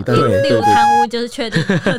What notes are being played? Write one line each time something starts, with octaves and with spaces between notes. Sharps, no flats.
A4
C#5
G#5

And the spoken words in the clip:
但是例如贪污就是确定，